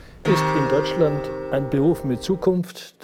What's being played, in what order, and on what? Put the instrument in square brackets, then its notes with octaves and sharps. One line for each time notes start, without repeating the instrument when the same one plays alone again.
[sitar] C3 D#3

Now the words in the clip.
ist in Deutschland ein Beruf mit Zukunft.